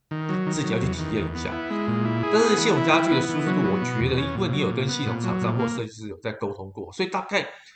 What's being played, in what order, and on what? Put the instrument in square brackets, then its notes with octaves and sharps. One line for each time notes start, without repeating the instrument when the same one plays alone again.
[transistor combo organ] D#3
F#3
D#3
F#3
E2
D#3
E2
B3
E4
G#3
A#2
E4
G#4
B3
E3
E4
E3
B3
E3
F#3
B3
B2
E2
C#4
A#2
F#3
A#2
B3
A#2
F#3
A#2
A#3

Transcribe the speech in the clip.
自己要去体验一下。但是系统家具的舒适度，我觉得因为你有跟系统厂商或设计师有在沟通过，所以大概